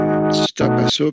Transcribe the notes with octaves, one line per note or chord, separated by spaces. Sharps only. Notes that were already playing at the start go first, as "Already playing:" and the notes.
Already playing: D#3 G#3 D#4 F#4
B2 A3 D#4 F#4